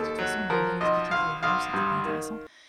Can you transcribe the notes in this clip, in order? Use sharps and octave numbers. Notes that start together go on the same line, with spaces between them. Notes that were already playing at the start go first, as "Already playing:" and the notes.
Already playing: D#2 A4
F#3
F3 A#4
B1 D#5
B1 F5
B1 F5
G2
D#3